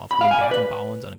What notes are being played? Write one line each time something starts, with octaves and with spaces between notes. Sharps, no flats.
B5
F5
G#5
D5
B4